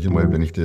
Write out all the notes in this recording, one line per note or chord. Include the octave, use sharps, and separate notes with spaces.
G#2 E3 F#3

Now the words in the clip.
ich mal, wenn ich dir